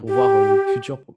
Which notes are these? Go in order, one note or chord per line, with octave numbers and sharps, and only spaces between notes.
G4